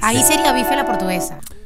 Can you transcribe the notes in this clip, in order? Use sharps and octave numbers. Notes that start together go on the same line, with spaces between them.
D4 E4 F#4 F#5 A5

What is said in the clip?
Ahí sería bife a la portuguesa.